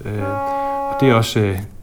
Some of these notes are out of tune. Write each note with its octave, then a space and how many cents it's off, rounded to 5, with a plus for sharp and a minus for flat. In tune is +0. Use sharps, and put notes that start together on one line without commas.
C#4 +0